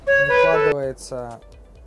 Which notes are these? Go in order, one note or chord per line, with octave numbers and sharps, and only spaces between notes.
C#5
B4
A4